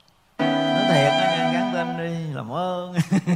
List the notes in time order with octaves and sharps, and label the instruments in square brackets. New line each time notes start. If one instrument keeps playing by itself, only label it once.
[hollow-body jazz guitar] D#3 C#4 [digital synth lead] B3 [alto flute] E5 [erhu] G5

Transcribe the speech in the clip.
nói thiệt á nha, gắn tin đi làm ơn.